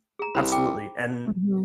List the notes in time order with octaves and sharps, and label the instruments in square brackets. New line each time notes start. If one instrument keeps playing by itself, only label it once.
[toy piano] G#4 A#5
[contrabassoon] C2 [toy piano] C5 B5
[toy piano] G5 D6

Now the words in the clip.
absolutely, and Mhm.